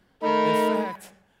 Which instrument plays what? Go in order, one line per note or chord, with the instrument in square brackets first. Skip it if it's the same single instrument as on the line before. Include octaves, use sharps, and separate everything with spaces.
[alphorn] A3 [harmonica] D#4 A#4 [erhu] B5